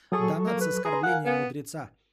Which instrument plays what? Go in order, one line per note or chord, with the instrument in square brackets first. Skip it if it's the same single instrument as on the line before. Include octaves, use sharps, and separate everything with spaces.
[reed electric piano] F#3 A4 C#6 [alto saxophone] G#4
[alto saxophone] A#3
B4
[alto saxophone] G#4 [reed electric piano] B4 A#5 C6
[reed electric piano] A#4 F5 G#5 [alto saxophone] F#5
[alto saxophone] B3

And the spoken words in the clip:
Донат с оскорблением мудреца,